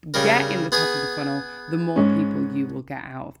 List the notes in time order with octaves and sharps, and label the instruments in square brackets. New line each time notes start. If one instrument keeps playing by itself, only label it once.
[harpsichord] C#3 G3 A#4
B3 G#4 B4
[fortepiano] G#2 C#4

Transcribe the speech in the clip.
get in the top of the funnel, the more people you will get out of